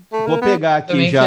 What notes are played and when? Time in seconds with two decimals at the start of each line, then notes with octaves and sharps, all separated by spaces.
0.13 A3
0.27 A#3
0.42 B3